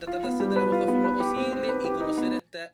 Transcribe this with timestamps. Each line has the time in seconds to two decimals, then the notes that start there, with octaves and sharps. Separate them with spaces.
0.07 F4
0.23 B3
0.40 G3
0.56 B4
0.72 F4
0.88 B3
1.04 B4
1.20 G4
1.37 C4
1.52 C4
1.68 B4
1.85 G4
2.01 D#4
2.17 B3